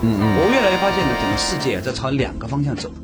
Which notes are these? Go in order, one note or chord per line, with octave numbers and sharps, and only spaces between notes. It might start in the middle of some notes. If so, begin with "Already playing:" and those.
A#3 C5 D5 D#5 F#5 A#5